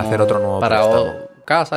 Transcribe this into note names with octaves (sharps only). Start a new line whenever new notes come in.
C5
C#5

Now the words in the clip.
De hacer otro nuevo para préstamo. casa,